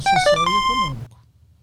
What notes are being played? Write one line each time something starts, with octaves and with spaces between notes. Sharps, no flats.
G5
F#5
D5
D6
C6